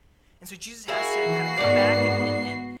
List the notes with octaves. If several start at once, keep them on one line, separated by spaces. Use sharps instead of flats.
A#3 E4 F#4 G#4 C7
E3
G#2 D#3 B3 G#4 D5